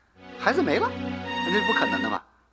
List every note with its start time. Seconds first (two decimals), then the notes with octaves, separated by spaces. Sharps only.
0.13 F#2 B3 C#4
1.28 A#5